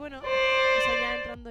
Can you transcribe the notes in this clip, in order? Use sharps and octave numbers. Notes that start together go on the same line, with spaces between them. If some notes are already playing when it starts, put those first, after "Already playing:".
C5 D5